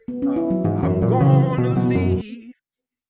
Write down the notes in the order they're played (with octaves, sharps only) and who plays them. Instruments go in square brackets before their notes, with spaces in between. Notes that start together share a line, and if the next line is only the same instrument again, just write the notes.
[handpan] B3
C#4
E4
F#3
[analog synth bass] G#2 [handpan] E3
[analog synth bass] F#2 [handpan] E3
[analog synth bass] A#2 [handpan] F#3
[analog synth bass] C#3 [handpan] E3
[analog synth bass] B2
[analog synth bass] B2 [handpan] F#3
[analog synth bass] F#2